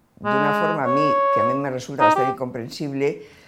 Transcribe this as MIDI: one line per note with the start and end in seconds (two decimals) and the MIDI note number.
0.25 0.74 56
0.86 1.64 73
2.00 2.11 63
2.16 2.31 67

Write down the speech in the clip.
de una forma a mí, que a mí me resulta bastante incomprensible,